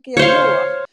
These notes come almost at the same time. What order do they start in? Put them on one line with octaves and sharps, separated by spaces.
C#5 C5 F5